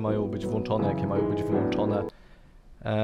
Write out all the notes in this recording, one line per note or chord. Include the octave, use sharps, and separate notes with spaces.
A2 F#3 B3
B2 F#3 B3
F#2 C#3 E3
G#2 E3 G#3
A2 F#3 B3 D4
G#3 B3 E4 A4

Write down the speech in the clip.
mają być włączone, jakie mają być wyłączone